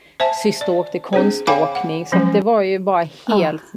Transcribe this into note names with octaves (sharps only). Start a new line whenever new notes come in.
C5 E5 G#5 A5
D5
C4 D4 G#4 C5
C#5 F5 G5 G#5 B5 D6
F#5
F3 F#3 G#3 C#4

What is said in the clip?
Syster åkte konståkning så att det var ju bara helt ah.